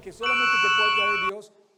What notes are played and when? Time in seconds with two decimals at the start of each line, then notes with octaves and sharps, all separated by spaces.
0.23 C#6 E6 F#6 D7 F#7